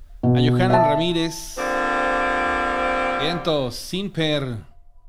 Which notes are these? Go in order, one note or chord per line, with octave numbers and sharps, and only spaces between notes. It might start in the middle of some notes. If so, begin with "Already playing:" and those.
B2
E5 A5
D3 F3 G3 A#3 C4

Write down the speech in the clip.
a Johanan Ramírez, Vientos, Simper,